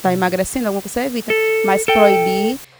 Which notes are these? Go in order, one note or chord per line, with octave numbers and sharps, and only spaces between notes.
A4
A4 G5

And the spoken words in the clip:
está emagrecendo, alguma coisa você evita. Mas proibir